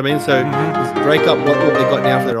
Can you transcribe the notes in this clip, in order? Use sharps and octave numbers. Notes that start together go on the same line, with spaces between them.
G#2 F4
G#2 F4
F3 F4 G#4
G#2 F4 G#4
G#2 D#4 G4
C3 G4 A#4
C3
D5
C5
C3 A#4 D5
C5 D#5
G3
C3 D5 F5